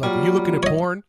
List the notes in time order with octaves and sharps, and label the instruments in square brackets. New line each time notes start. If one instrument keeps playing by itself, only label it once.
[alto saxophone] F#3 [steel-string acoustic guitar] G3 [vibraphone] A#3 F4
[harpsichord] C#5 D#5